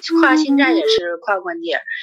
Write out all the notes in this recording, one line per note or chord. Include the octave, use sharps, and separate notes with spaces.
E4
D#4
C#4
E4
A4